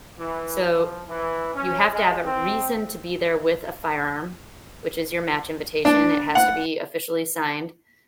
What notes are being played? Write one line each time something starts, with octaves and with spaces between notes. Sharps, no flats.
E3
F3
E3
C#4
G#3
C4
D4
F#5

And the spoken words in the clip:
So you have to have a reason to be there with a firearm, which is your match invitation. It has to be officially signed